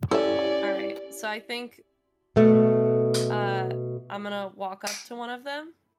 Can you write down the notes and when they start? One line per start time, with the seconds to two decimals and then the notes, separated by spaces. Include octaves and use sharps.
0.11 C#4 E4 G4 A4 C#5 D5 E5
2.36 B2 A3